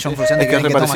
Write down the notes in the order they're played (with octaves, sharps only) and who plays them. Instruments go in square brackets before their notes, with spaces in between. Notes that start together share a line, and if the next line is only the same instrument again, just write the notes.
[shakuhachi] D#5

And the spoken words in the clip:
John Fruciante es que, que es que toma.